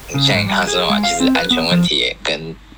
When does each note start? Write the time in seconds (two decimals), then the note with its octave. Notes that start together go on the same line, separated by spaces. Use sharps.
0.14 C#3
0.34 G#2
0.46 G3
0.67 G#4
0.90 G#3
1.03 F5
1.20 C4
1.35 B4
1.51 B3
1.71 F3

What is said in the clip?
像你刚刚说嘛，其实安全问题也跟